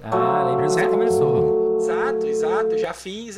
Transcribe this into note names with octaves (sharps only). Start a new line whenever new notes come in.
F3 F#3 A3